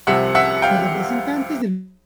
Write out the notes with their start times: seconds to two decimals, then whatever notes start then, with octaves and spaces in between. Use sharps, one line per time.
0.07 C2 C3 F3 E5 F#5
0.35 E5 F#5
0.62 F5 G5